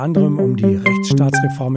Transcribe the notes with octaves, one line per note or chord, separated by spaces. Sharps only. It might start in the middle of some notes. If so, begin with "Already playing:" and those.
G3
G3
G3
G3 C6
C#3
C#3 G5